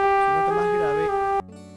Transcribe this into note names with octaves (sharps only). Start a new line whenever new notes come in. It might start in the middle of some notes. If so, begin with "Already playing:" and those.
Already playing: G4
G#4
G4